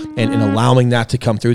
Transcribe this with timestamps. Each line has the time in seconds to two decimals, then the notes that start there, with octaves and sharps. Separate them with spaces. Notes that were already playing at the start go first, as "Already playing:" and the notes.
Already playing: D#4
0.22 C#4